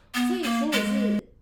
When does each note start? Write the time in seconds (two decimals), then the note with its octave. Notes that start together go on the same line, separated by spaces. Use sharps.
0.14 B3
0.43 A#3
0.72 G#3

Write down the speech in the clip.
所以心里是。